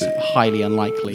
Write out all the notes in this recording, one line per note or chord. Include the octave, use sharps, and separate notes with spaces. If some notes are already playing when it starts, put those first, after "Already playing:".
Already playing: D#5
A4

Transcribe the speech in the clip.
so, highly unlikely.